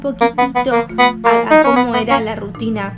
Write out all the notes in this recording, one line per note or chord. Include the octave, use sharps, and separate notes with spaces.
A#3
B3
B3
A#3
B3
A#3
D#4
C#4
B3
B3
C#4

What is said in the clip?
poquitito a, cómo era la rutina,